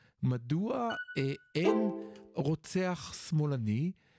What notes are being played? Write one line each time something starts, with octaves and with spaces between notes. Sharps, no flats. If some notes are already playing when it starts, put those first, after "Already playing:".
F#6
G#3 E4 G4 A4 C5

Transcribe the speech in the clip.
מדוע אה, אין רוצח שמאלני,